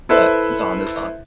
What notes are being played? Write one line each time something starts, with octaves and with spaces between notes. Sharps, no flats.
E4 A4 B4 C5 E5